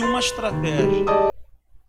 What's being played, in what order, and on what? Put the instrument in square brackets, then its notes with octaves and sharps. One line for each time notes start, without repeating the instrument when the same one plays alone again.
[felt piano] B4 C6 A6
D#2
G3 G#3
G4 G#4 D5 D#5 A5 D#6